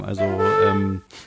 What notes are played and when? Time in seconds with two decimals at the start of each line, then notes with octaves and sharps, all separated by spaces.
0.17 E5
0.27 F4
0.37 A4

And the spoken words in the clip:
Also ähm,